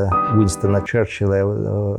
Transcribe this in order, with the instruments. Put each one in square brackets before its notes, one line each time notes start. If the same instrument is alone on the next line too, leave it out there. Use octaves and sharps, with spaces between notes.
[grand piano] D#3 G3 B3 D4 G4 [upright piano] D#6
[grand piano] D#3 G3 B3 D4 G4